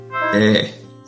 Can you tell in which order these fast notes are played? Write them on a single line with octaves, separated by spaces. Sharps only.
C5 E5 E4 D#4